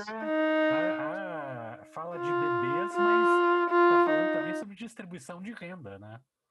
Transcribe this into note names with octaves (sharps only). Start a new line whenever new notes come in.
D#4
F4
F4
F4
D#4